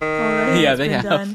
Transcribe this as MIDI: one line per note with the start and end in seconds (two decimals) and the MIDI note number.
0.02 0.74 51